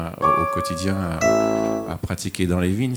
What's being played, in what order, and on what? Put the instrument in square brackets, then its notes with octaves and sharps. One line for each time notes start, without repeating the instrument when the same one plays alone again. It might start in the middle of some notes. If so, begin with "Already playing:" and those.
[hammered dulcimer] C#5 D6
[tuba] A1 [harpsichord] E5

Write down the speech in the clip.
au, au, quotidien à, à pratiquer dans les vignes.